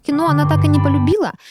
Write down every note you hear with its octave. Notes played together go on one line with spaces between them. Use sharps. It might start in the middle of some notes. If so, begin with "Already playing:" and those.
G3 D6
D3
G2 C6
G3
D4 B5
G3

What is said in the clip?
кино, она так и не полюбила